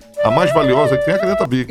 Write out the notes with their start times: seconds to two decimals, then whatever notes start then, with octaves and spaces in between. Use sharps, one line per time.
0.18 D5
0.29 E5
0.40 D5
0.51 E5
0.63 D5
0.74 E5
0.86 D5
1.20 E5